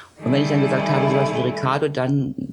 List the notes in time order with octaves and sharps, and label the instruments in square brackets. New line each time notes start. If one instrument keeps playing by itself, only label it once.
[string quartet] D#3 G3 A3 E4 G#4